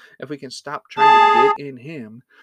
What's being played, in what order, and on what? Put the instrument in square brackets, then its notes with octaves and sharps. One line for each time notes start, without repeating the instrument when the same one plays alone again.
[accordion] G#4 [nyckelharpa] A5